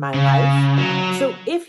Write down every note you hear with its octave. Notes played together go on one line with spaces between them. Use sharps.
C#3
F#3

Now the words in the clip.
my life. So if